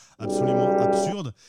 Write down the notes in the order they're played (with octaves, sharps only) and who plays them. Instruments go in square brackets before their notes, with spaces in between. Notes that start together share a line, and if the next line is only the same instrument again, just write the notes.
[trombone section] B1 C#3 G3